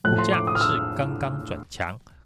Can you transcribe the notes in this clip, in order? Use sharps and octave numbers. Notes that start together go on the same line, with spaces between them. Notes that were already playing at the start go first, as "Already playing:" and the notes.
A2 F3 A3 F#6
C6
D6
D#6
F6
E6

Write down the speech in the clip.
股价是刚刚转强，